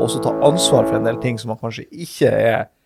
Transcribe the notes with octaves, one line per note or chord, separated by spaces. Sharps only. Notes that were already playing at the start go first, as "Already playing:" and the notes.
Already playing: A2 E3
C#4 E4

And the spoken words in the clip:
også ta ansvar for en del ting som man kanskje ikke er